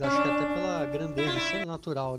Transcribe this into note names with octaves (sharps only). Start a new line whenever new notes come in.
C#4
D4
E4
F4
E4